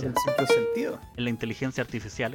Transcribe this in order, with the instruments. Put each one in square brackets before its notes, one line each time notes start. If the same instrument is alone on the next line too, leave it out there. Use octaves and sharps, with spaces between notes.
[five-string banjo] B5
D5
F5
A#4